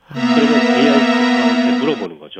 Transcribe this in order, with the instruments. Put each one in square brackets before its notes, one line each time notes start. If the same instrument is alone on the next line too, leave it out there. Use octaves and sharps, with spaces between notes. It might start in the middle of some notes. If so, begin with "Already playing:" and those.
[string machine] A#3 B3 E5 A#5